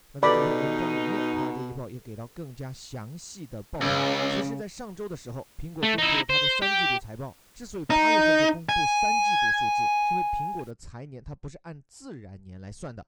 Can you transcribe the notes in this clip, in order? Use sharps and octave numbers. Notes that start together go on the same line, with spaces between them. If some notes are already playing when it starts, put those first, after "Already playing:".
B2 D#4 G4 A4 B4 D5 B5 D6
C#2 C#3
A3
D#4 E4
C5
G4
D#4
G#5